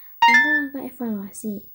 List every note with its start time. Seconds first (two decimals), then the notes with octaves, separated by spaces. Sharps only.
0.22 A#5
0.28 C7
0.34 A6